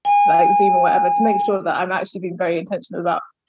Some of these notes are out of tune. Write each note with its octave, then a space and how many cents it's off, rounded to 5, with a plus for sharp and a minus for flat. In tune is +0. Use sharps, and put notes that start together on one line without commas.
G#5 -25